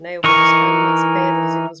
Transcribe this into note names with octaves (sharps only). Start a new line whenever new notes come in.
E3 D#4 A#4 C#6